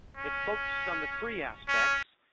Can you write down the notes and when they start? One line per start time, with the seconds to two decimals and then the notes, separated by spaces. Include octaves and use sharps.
0.17 C#4
1.68 C#4